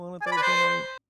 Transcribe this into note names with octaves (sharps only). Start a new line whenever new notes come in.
G#5
D5
B5
B4
C5